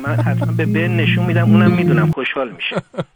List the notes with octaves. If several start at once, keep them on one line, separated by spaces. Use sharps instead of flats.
A#2
F3
A#2
G#3
A#2
F3
A#2
G#3
G2 F3 F4
D#3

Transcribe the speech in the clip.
من حتما به بن نشون میدم. اونم می‌دونم خوشحال میشه.